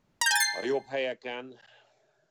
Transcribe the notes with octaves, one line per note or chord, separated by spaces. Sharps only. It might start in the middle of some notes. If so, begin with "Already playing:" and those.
G#5 A#5 G6 A6 C7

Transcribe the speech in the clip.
a jobb helyeken,